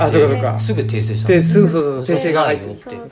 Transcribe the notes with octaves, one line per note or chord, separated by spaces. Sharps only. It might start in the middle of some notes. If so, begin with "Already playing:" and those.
Already playing: A2
E3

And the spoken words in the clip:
あそうかそうか。すぐ訂正したで、すぐそうそうそう訂正が入って。